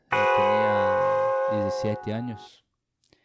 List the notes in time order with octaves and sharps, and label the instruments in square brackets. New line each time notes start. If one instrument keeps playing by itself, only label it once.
[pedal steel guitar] F#4 G#4 B4 [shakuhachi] C5